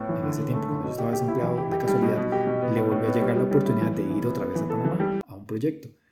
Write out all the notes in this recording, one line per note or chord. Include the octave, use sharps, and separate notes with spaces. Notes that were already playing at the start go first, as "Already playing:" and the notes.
Already playing: A2 B3
E3
D3
D3
A3
D3
B2
G4
G4
E4
E3
G4
G4
G3
B2
B2
G4
B2
B3
A2
A2
B3
G3
G3
G3
E4
E3
B3
E3
B3
B3
E3
A4
E3
G3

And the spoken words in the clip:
en ese tiempo cuando yo estaba desempleado, de casualidad, le volvió a llegar la oportunidad de ir otra vez a Panamá a un proyecto